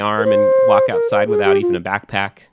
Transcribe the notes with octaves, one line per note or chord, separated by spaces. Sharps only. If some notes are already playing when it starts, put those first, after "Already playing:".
A#4
C5
A#4
C5
G#4
G4
F4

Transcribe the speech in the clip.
arm and walk outside without even a backpack.